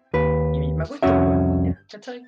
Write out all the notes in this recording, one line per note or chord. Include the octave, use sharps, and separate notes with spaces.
D#2 B4
C2 F2 C#4 F#4 E5